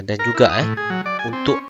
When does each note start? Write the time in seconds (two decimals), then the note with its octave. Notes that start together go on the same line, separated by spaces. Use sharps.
0.19 A#4
0.35 E4
0.49 D#6
0.61 A2
0.77 G#4
0.90 F#3
1.06 D5
1.19 G#5
1.33 C4
1.47 C#4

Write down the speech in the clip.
dan juga eh untuk